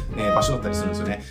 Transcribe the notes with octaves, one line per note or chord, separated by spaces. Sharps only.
D#5
G#3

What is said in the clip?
え、場所だったりするんですよね。